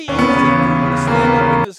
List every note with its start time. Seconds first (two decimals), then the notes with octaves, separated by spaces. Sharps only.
0.08 D#2 C#4
0.19 B3
0.29 C#4
0.34 C#3 E3
0.59 D#2
0.82 C#3 E3
1.07 D#2 A#3
1.24 B3
1.32 C#3 E3
1.41 C#4